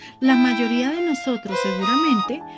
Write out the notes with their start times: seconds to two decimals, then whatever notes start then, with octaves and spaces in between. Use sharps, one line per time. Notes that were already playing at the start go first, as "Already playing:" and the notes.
0.23 E4 G5
0.93 F5
1.48 B4 C5
1.80 A#5 D#6